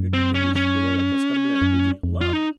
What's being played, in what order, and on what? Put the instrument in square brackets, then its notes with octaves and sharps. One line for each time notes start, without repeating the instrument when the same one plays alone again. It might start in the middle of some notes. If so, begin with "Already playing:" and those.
Already playing: [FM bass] F#2
[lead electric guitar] C4
C#4
C#4
[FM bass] F#2
F2
[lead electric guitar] F4
D#4